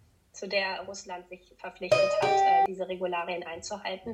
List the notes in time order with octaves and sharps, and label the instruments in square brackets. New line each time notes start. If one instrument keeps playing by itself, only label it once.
[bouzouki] D#5
G4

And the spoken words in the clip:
zu der Russland sich verpflichtet hat, äh, diese Regularien einzuhalten.